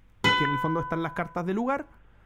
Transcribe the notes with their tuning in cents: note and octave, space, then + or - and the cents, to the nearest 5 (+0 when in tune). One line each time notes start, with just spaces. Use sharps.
B4 +25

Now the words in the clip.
que en el fondo están las cartas de lugar,